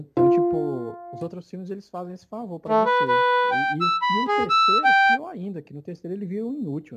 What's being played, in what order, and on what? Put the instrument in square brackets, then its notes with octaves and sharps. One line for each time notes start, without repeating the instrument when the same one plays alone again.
[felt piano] F4
[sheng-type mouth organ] A3
B4
B4
G5
E6
B5
G#4
E6
G5